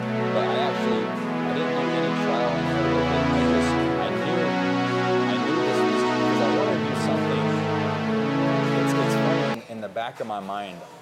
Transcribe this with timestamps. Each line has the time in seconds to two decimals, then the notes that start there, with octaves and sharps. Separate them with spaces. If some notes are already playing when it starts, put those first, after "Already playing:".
Already playing: B2 F#3 A3
0.91 E3 G#3 B3
2.30 E2 C#3 E3 B3 E4
3.70 B2 F#3 C#4 F#4
5.09 B2 A3 D#4 F#4
6.49 G#2 D#3 A3
7.88 C#3 E3 A3 C#4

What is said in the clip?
But I actually I didn't do any trial and error with it. I just I knew I knew this was because I wanted to do something it's it's funny in, in the back of my mind